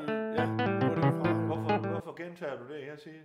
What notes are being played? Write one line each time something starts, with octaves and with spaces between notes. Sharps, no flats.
A3
A2 B3
B3
G3
C3 C4
E3
C#3 C#4
A2 F3 F4
A2
G#3 G#4
G3